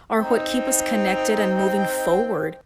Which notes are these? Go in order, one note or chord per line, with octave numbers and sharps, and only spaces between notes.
C4 D#4 G5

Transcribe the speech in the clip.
are what keep us connected and moving forward